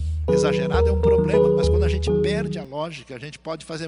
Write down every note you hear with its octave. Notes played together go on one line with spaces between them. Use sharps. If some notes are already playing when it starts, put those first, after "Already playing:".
Already playing: D#2
D#3 F#3 G#4 B4
D#2 A#4
A#4
D#3 F#3
G#4 B4
D#2 G#4
D#3 F#3 G#4